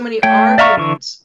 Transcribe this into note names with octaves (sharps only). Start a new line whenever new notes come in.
A3 C#5 G5
D5 E5 F5 A#5 C#6
D3 E3 C#6